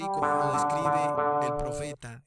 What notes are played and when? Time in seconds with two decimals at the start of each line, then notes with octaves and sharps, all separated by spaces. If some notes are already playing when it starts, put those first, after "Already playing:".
Already playing: G3
0.22 D3
0.53 D3
0.85 D3
1.18 D3